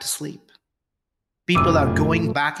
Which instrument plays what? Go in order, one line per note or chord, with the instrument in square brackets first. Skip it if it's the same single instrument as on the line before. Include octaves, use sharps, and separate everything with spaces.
[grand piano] F1 F#2 [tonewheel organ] A2 F3 A3 [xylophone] D6 E6 D#7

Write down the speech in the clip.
to sleep. People are going back